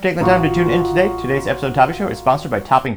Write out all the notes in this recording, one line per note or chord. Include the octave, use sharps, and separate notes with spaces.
A1 D#4 F4 F#4